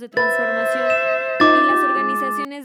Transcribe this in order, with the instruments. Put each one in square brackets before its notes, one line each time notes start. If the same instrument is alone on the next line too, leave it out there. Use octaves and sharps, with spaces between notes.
[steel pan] B4 [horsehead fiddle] C5 E5 [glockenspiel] A6
[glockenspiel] E7
[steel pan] D#4 F4 [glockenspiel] D6 A6
[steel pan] F4 [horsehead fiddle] G4
[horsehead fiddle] G#3